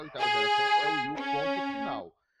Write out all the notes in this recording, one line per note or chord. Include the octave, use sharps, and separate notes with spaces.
G#4
C#4